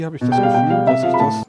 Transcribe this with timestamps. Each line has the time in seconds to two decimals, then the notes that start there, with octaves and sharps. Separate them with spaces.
0.21 B2
0.32 G5
0.38 G3
0.43 F5
0.54 B2 G5
0.70 G3 F5
0.86 C3 E5
1.03 F3 F5
1.14 B5
1.20 A2 A5